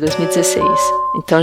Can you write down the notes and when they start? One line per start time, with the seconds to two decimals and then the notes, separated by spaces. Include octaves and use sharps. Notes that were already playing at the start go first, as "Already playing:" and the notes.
0.07 F#3 D4
0.61 C6